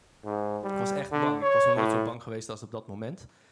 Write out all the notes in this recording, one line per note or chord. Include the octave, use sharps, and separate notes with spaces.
G#2
G3
D3
C#5
A2